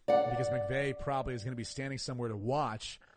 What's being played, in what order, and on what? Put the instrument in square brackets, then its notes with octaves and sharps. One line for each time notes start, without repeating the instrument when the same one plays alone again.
[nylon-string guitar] D5 F#5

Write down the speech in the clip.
Because McVay probably is going to be standing somewhere to watch